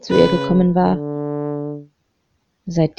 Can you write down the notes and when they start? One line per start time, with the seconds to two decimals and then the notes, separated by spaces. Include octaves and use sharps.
0.11 C#3 B4
0.82 D3